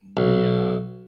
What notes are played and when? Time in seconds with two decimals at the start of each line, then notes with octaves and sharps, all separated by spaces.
0.17 B1